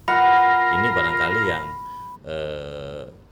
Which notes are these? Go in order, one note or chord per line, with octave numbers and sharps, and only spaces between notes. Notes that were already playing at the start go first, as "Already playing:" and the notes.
F4 A#4 F#5 B5